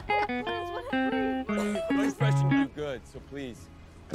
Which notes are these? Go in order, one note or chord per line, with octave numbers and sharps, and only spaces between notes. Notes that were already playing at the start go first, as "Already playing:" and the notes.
G#4
B3
F4
C4
C4
G#3
E5
C#4
C#3
C#4